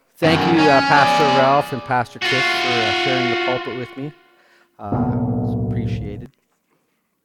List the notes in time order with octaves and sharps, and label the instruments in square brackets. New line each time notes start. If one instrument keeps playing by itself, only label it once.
[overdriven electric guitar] F#2 D#3
C#4
G#4 D5
[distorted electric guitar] F4 F#4
[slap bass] D1 B1 B2 A#3